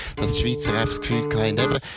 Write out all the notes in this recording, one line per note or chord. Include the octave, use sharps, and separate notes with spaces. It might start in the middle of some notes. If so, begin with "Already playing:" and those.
D3
G#3 D4
D3
G#3 D4